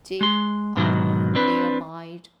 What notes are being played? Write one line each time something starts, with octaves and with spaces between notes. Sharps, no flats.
G#3 C6
G#2 B2 D#3 F#3
C4 D4 B4